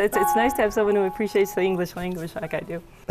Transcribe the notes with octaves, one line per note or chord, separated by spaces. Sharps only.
F#5 G#5 A5 C#6